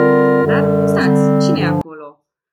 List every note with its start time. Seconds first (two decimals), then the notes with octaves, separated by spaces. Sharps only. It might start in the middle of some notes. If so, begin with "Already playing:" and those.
Already playing: D3 G3 C4 F4 A#4
0.43 F#2 D3 G3
0.99 D3 G3 C4
1.55 G2 D3 F3